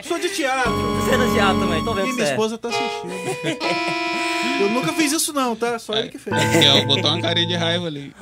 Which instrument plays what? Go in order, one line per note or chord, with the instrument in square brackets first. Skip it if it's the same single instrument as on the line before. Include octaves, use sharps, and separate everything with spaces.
[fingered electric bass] F#1 G2 [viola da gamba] F#3 A3 D4 [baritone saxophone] G#3 [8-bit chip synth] C#6
[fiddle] A#3 G#4
B4
E4 F4
[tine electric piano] A2 B4 A5 G6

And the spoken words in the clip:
Sou de teatro. Você é do teatro também, tô vendo E minha é. esposa tá assistindo. Eu nunca fiz isso não, tá? Só ele que fez. Aqui, ó, botou uma carinha de raiva ali.